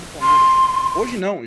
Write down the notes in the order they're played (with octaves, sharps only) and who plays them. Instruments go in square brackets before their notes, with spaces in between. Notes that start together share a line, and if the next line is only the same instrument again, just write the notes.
[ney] C6